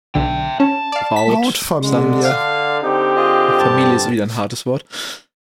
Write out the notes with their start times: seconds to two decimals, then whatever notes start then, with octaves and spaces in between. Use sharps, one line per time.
0.15 B1 D3 E5 G5
0.60 C#4 A5
0.92 D5 F5
1.16 B6
1.83 D3 G#3
2.24 F5
2.82 D3 C4 D#4 G4
3.16 F4 G#4 D#5
3.59 G2 A5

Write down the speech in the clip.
Braut. Brautfamilie. Familie ist wieder ein hartes Wort.